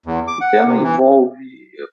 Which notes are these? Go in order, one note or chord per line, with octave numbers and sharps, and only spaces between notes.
E2
D6
F#5
C3
E3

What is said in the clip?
porque ela envolve